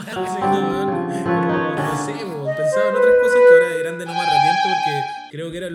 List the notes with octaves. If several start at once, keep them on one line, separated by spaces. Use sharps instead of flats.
F#3
D3 G3 C4
C#3 F3
F3 A4 B4 C#5
D#4 B4 C#5
D3 A#3 C#4 D4
D#5
C5
B4
B4
G5 G#5